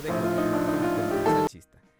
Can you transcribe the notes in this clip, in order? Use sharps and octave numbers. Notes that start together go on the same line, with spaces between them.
A#1 A2 F3
F4
D#4
D4
D#4
F4
F4
G4
D#3 G3 A4